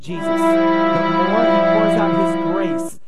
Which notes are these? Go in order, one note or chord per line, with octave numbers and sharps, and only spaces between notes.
F3 G3 E4